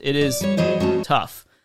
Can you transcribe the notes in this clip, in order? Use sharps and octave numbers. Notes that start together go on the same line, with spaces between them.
D5
G3 C#5
F#3 B3 G#4 C5 D#5
A3 B3 C#4 F#4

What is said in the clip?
It is tough.